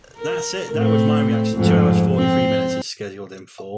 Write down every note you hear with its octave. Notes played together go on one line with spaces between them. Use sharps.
A#4
A2 C4
F2 G#2
C4